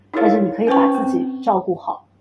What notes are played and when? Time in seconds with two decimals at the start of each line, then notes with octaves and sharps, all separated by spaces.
0.14 D#4 E4 G#4 A#4 C#5 F5
0.67 C#4 B4 C5 G5 C#6
0.95 C4